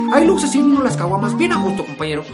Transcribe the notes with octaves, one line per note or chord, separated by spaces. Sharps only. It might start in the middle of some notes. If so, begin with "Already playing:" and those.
Already playing: A#3
A5
G3
D4
D3
A#3
G3 A#5